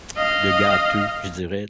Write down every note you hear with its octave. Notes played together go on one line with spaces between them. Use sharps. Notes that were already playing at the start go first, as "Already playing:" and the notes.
D#5 F5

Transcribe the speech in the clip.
de gâteux, je dirais.